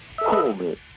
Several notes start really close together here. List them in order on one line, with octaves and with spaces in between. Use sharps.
E5 A4 D#5 B4